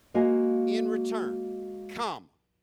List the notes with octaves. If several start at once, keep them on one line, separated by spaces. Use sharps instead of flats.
G#3 A#3 F#4 D#5 F5 G#5